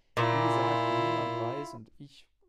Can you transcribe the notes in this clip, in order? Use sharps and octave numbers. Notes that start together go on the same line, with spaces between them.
A#2 E4 F4